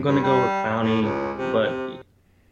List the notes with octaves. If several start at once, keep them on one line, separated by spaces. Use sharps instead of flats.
G2
G3
A2
C#2
C3
C3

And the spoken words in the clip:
going to go with Clowney, but